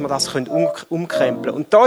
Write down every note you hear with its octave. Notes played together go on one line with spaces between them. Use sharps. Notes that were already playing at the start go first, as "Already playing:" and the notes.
Already playing: C2 C3 F3 A3
D5 E5
B2 F#3 A#3 C#4 E4 C#5 D#5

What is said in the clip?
wir das um, umkrempeln können. Und da